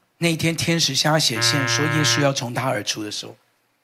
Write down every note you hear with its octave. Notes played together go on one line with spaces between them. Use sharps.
A#2